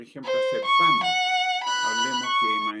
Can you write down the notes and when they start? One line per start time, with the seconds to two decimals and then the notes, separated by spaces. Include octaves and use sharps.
0.24 C5
0.65 C#6
1.04 F#5
1.64 B5 F#6
2.26 C#6